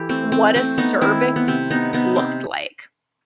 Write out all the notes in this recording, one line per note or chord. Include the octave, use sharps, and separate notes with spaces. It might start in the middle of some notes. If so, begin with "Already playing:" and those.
Already playing: E3 E4 G4 A4
A3 C4
C4
A3 C4
B3 D#4
D#3 C4 E4
B3
C3 C4
B3 D#4
C3 B3 D#4
C4